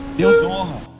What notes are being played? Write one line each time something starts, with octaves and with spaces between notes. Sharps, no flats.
A#4